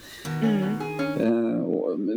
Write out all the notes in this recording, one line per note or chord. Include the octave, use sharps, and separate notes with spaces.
B2 D#3
C#4
B2
G#4
C#4